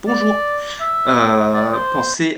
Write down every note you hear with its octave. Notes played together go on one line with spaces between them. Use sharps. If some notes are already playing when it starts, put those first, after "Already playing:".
D5
E5
D5
C5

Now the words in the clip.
bonjour, euh, pensez